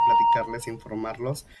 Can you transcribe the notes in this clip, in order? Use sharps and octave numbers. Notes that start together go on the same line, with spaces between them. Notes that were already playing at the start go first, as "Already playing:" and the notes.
Already playing: A#5